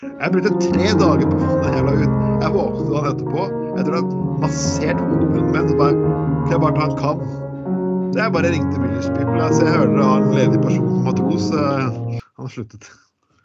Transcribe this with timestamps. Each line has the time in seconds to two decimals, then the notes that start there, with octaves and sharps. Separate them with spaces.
0.02 C#4
0.25 F#3
0.48 F3
0.72 F#2
0.95 D#3
1.18 F2
1.41 C4
1.64 C2
1.87 G#3
2.11 G#3
2.34 A#3
2.57 C3
2.80 D#3
3.03 F#4
3.26 A#3
3.49 D#4
3.73 F#3
3.96 C#3
4.19 D#2
4.42 C#4
4.65 F2
4.88 F2
5.11 D#3
5.34 F4
5.58 G#4
5.81 D#3
6.04 D#2
6.26 C#3
6.50 D#4
6.73 C4
6.96 C#3
7.19 C#4
7.42 C#4
7.65 F#3
7.89 F#3
8.12 C#3
8.35 F#2
8.58 C#4
8.81 C#4
9.05 A#2
9.27 A#3
9.51 D#3
9.74 G#3
9.97 G#3
10.20 C3
10.43 D#3
10.66 F#3
10.90 F#3
11.13 G#2
11.35 G#2
11.59 C4
11.82 A#2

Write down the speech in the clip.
Jeg brukte tre dager på å få den jævla ut. Jeg våknet dagen etterpå etter å hadde massert hodebunnen min. Og så bare Kan jeg bare ta en kam? Så jeg bare ringte Village People. Altså, jeg hører dere har en ledig person som matros. Uh, han har sluttet.